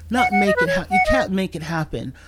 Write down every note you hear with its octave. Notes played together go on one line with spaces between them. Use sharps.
F#5
F#5
D#5
B4
C#5
F#5
D#5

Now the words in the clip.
not make it happen you can't make it happen.